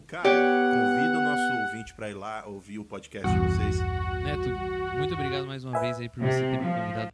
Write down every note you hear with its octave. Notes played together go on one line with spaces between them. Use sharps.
B3 G4 C#5 F#5
A#1 E2 G2 F#4
B4 E5 G#5
C3
F3